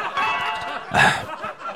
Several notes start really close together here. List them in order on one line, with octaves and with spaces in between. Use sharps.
C#6 A5 B5 F5